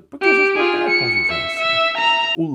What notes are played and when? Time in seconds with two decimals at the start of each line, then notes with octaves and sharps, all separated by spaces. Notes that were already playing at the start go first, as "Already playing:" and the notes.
0.21 G4 D7
0.56 F4 G#4
0.88 C#7
1.29 E5
1.59 E5
1.98 A#5